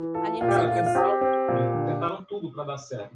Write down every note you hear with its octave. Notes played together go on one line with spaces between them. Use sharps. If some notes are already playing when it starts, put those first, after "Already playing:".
Already playing: E3
F4 A4
A#2 F4
G4
F4
F4
F4
C4 G4
C4
A#2
D3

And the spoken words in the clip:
ali nos Cara, anos... tentaram tudo, tentaram tudo para dar certo.